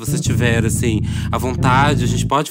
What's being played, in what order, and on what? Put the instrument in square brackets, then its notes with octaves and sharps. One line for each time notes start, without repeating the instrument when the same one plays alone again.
[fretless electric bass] D3 F3
E1 A2 C#3
A1 C3 F3